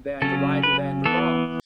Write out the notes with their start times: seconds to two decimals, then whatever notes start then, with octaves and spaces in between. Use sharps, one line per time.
0.22 C#3 F#3 C#4 A4
0.63 B4
1.05 E3 B3 A4